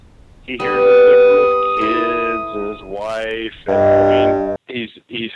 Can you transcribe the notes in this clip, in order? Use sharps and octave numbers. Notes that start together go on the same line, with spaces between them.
G3 B3 D#6
E4 A4
G2 D#5